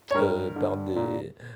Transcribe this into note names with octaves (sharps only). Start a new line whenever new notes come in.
C#5
G2 A#4
D3
A#2